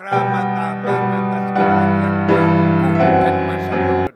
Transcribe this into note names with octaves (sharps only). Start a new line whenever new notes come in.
B2 G3 B3 G5
B2 G3 B3
G2 E3 G3 F#5
G2 E3 G3
E5
F#2 F#3 C4 F#5
F#2 F#3 C4